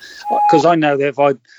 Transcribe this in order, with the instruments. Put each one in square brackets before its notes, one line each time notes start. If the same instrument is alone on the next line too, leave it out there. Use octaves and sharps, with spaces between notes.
[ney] G#5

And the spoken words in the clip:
because uh, I know that if I,